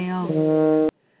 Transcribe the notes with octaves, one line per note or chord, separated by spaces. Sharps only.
D#3